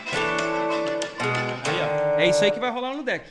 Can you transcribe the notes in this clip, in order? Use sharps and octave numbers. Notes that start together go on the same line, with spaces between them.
E3 D4 A4 C#5
B2 G#3
D3 D#3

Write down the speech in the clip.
Aí, ó. É isso aí que vai rolar no deck.